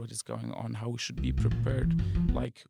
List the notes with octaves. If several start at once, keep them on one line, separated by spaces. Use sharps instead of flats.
C2
A2
A#2
A#2
E3
F#2
F3
B3